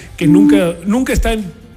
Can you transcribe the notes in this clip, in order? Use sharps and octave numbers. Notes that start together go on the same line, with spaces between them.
D4